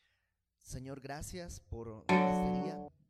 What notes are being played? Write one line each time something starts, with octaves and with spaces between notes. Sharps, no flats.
D3 F#3